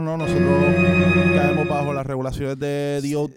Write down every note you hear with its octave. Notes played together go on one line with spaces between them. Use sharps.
F#2 D#3 F3 F4 C#5 D#6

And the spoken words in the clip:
no, nosotros caemos bajo las regulaciones de DOT.